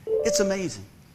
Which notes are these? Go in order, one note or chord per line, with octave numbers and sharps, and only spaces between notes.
A4
C5
D5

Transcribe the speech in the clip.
It's amazing.